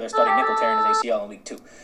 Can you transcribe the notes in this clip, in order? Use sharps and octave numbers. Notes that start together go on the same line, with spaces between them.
A4
G4
A4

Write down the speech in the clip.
They're starting nickel tearing his ACL in week two,